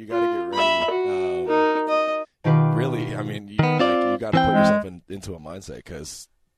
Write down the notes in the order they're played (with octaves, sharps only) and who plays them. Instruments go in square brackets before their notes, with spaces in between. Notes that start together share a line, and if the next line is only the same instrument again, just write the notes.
[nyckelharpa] F4
E5 B5
F#4
D#4 A#4
D#5
[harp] B2 D#3 F4 G4 B4
[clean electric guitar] D#3 B3
C4 F4 D5
E3 C4 G5
[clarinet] G#3